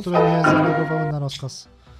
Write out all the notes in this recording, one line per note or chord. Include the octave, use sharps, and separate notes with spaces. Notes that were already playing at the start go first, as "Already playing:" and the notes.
A4 B4 D#5 F5 G5
G#1 C#2 D#4 C5 G5 F6
F4 A#4